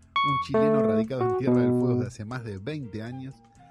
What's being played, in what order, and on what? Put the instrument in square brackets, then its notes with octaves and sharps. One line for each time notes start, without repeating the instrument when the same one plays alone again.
[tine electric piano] C#6
A3
F#4
B2